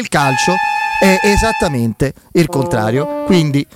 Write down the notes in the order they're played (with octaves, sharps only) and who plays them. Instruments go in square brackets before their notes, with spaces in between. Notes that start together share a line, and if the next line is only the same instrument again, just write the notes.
[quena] G#5 [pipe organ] A5
[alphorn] F3
D4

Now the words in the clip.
il calcio è esattamente il contrario, quindi